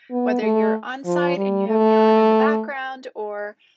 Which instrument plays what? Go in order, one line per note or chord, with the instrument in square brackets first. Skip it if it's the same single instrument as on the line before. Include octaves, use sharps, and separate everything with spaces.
[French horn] B3
A3
F3
G3
A3